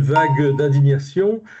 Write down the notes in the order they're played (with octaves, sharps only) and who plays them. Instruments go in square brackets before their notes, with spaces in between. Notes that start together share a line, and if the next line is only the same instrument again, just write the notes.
[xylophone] A#5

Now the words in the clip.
vague d'indignation